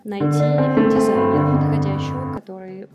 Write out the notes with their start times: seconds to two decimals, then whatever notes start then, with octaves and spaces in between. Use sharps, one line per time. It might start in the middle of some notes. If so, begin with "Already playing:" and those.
0.20 D3
0.40 D4
0.58 C4
0.77 A3
0.96 C4
1.15 G2
1.34 D3
1.52 F2